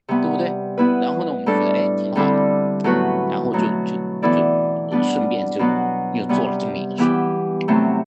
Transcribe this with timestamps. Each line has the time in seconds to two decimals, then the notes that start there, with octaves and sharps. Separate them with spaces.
0.08 C3 G3 B3
0.78 B3 E4 B4
1.46 A2 G3 D4 A4
2.15 D3 G3 C4 E4 A4
2.84 A2 F#3 B3 F#4 B4
3.53 B2 F#3 A3
4.22 E3 B3 E4 A4 D5
4.91 G3 B3 D4
5.59 B2 F#3 B3
6.29 C3 G3 B3
6.98 E3 B3 E4 G4
7.68 C3 F#3 A3 C4 E4